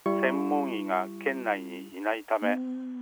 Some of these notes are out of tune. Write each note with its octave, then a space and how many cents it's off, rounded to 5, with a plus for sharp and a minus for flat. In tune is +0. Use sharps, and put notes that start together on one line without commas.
G3 +0 E4 +40 C#6 +0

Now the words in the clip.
専門医が県内にいないため